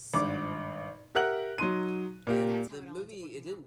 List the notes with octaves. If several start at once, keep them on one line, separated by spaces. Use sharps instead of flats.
G#1 G2 D6
G4 A#4 E5 F#5 F#6 F#7
F#3 D#4 C6 D#7
A#2 A#3 G4